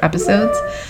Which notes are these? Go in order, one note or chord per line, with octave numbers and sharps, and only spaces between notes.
F#4
A4
F5
D#5
D5